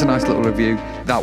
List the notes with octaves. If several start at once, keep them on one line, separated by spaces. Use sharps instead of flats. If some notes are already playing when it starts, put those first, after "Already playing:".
Already playing: D4 D#4
C4
D4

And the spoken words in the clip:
a nice little review. That